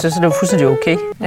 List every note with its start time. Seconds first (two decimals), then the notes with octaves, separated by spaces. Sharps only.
0.12 G#5
0.31 C#5
0.49 B4
0.68 A4
0.95 G#4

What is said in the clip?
så er det jo fuldstændig okay. Ja.